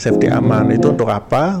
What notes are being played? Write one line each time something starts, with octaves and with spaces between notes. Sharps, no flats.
F3 G#3 C4 D#4
C2
C3 F#3
C2
A#2 F3 C4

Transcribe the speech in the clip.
safety aman. Itu untuk apa?